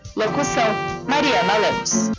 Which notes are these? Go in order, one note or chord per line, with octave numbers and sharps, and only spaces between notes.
E2 D3 F3 G4
A#4
A#2 F3 A3 C#4 F4